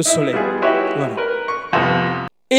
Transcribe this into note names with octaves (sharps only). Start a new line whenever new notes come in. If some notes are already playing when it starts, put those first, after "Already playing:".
D#4 E4
G3 B3 F4 G#4
D#4 E4 F#4 G4 B4 C#5
A#4 B4
C#6
C2 F2 C3 F3 B3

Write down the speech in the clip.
soleil. Voilà. Et